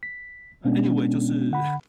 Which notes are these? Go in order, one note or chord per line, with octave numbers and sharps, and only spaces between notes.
B6
B2 G#3 B3 C#4 D4
D3 F#5 B5